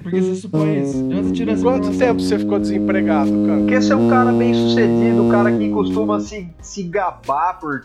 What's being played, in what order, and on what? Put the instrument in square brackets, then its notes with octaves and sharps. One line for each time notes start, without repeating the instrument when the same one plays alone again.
[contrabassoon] F#3
D#3
C#3
C3
F#2
F2
G#2
F#2
G#2
A#2
G#2
F#2
G#2